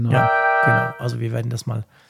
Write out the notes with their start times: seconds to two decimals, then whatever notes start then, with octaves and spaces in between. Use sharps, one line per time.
0.14 A#4 D5 E5 G5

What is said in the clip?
Nein. Ja, genau. Also wir werden das mal